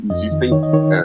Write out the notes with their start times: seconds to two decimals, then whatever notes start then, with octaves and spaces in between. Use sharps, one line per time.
0.10 F2 D#5
0.31 D#3
0.51 D#3 C#5
0.63 D#5
0.73 D#3 C#5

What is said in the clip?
existem é,